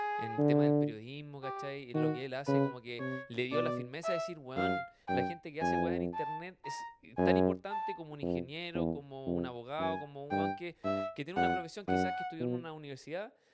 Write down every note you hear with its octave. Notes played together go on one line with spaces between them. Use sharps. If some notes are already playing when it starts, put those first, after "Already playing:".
Already playing: G#4
D3
G4
D#3 F#4
C#3 B4
C3 C#5
B2 D5
E5
F#2 F5
F#2 G5
F2 G#5
A5
A#5
F#2 G#5
A5
F2
E2
F2
F#2 G#5
G2 G5
G2 E5
F2 F#5
F#2 F#5
B2